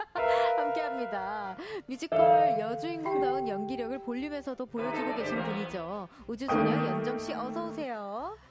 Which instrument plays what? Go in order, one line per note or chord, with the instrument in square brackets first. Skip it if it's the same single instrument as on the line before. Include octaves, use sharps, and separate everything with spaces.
[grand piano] A#4 B4 E5 F5
[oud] D3 E3 F5 [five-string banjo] A4 E5
[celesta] G4 G5
[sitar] D#2 C3 B4
B3 D#4 A4
F#2 D5
D3 G4 C5
E2 C4 A#4
B3
[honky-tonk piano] D#3 A3 A#3 G5 D#6